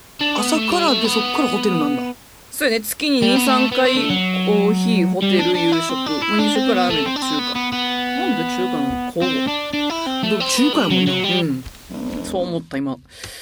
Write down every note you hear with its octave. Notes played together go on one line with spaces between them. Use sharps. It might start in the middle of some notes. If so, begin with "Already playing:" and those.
D4
B3
A3
G3
A3
B3
G3
B3
A3
B3
C4
A3
F#3
G3
D4
D4
E4
C4
D4
E4
D4
C4
B3
A3
C4
D4
C4
B3
B3
B3
C4
D4
D4
E4
C4
A3
C4
B3
G3
F#3
F#3
G3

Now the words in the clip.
朝からでそっからホテルなんだ。そうやね。月に2、3回、うんコーヒー、ホテル、夕食。まあ、夕食はラーメン、中華。ラーメンと中華の交互。でも中華やもんな。うん。そう思った、今。